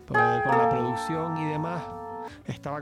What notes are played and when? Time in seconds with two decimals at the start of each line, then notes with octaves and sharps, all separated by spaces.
0.14 G#4 G5
0.49 A#3 A4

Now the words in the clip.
pues con la producción y demás. Estaba